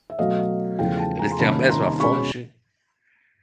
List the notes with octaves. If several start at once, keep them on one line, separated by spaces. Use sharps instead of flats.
E5
B2 F#3 A3 D#5 F5
E2 C#3 F3 A3 F5 G5
G5 A5
G#5 A#5
C6
C3 D#3 G3 A#3 C#4 A5 B5
A#5 C6
B2 G#3 C#4 B5 C#6